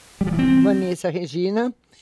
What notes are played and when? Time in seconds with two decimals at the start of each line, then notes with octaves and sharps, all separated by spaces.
0.21 G3
0.27 F3
0.33 E3
0.39 C4